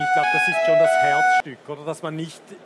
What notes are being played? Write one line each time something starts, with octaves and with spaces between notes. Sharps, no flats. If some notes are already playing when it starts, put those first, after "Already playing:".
Already playing: F#5
G#5
E5
F#5